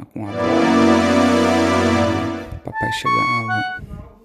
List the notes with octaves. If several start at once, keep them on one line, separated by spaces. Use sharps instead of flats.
F#2 A#3 B3 E4 D5
A5
C#6
F#5